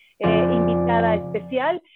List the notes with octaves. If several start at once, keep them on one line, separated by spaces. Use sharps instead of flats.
F2 C#3 F3 F4 D5 G#5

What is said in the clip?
eh, invitada especial.